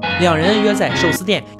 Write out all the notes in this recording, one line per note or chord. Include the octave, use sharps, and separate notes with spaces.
F#2 F3 B4 G#5
C4 G#4 G5
F#2 C3 F3 G#3 C#4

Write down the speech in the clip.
两人约在寿司店，